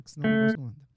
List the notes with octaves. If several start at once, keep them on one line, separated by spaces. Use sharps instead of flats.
A3